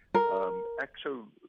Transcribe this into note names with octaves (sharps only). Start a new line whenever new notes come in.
A#4